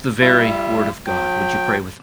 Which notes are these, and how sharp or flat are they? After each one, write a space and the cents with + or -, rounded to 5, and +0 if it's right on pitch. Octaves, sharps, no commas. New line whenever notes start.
G3 +0 F4 -45 E5 +0
F#3 -40 G5 +0